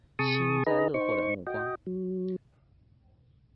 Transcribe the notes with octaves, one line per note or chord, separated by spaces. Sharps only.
C3 G#4 A5 C#6 D#6
D#4 G#4 B4 D#5 A#5
D#4 C5 C#6
F#4 D#5 G5
F#3